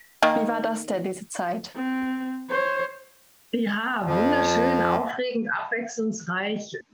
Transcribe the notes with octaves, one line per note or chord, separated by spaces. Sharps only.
D#3 A#3
C4
C5 C#5
F2 F3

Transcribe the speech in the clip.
Wie war das denn, diese Zeit? Ja, wunderschön, aufregend, abwechslungsreich,